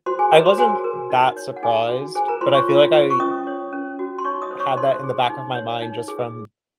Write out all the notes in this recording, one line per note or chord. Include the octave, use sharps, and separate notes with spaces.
F#4 C5 C6
G#4 G#5
A#4 C#5 A#5
C5 C6
F#4 G#4 G#5
A#4
D#4
C#5
F#5
D#4 G#4 G#5
F#4
G#4 C5 G#5
A#4 A#5
F4 C5 C6
C#5 C#6
F4
C5
C#6
C#4 D#5 D#6
C#5
C#4
F#4
C6
D#4 C#5 C#6
D#5 D#6
C5
C#5 C#6
D#4 C5 C6
G#4
D#4
C#5
D#4
G#4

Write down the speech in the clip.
I wasn't that surprised, but I feel like I had that in the back of my mind just from